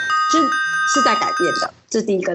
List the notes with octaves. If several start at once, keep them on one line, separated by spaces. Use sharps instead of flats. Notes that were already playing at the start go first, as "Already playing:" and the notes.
Already playing: G6 A#6
D#6
D#6
G6
G6
D#6
D#6
G6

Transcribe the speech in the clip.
就。是在改变的，这第一个。